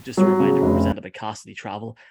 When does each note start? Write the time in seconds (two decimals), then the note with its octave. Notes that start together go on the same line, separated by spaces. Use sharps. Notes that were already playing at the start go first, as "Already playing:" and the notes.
0.17 F#3
0.40 C#3
0.62 F1